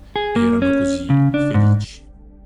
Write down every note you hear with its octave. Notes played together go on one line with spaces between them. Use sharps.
G#4
A#3
C#4
C#3
D4
G#2